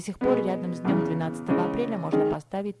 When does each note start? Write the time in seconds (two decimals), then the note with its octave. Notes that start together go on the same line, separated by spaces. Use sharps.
0.21 B2 G#3 B3
0.85 E2 C#3 E3
1.48 C#2 C#3 E3 G#3
2.12 D#3 G#3 D#4 G#4